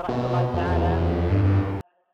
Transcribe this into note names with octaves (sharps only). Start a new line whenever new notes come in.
B2
F2
E2
F2
G2
G2